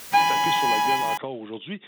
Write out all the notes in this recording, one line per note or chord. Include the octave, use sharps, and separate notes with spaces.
G#5 B5